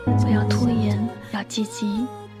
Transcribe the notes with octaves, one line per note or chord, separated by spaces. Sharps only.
G#2 B3
G#2
G#2
A1
G#2